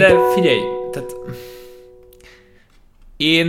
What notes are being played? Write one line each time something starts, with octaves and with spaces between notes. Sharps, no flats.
F#4 B4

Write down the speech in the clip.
De figyelj, tehát én...